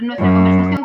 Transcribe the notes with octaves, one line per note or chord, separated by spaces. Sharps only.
F#2